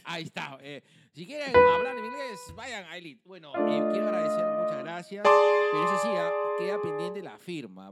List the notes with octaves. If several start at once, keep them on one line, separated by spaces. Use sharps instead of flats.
B4
A3 D4 F4 D#5
G#4 D5 A5 C6 D6